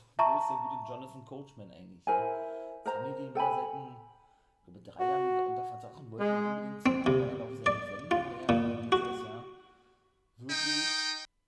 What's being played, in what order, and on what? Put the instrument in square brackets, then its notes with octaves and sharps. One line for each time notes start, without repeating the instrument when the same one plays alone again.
[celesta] E5 A5 A#5 C#6
[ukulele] E4 A#4 C5 G#5
A#4 C5 A#5
A4 G5 G#5 B5
[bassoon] F#4
[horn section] G#3
[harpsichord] C4
C3
D5
F4
A#2
F#4
[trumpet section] D#4 G5